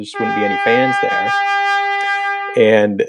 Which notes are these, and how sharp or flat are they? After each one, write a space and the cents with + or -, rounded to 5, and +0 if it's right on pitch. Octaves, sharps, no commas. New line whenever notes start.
G4 +35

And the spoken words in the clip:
just wouldn't be any fans there. And